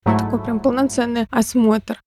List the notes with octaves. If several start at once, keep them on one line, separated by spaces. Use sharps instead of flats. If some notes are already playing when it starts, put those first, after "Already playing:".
G#2 F#3 A3 E4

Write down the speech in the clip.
Такой прям полноценный осмотр.